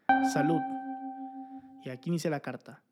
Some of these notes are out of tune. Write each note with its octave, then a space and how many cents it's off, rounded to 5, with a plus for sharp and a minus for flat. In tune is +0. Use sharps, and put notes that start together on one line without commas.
C4 +45 G5 -10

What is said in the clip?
salud. Y aquí inicia la carta.